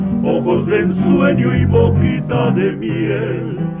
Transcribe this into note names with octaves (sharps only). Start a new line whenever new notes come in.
A#3
F#3
C3
F#1
C3